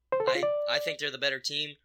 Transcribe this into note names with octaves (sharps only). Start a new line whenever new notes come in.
C5
A4
C5
F4
D5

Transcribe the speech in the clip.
I I think they're the better team.